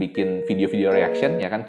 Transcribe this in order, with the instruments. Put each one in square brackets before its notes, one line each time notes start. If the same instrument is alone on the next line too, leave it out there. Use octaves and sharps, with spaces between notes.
[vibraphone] A#4
A#3 G#4 B4 D#5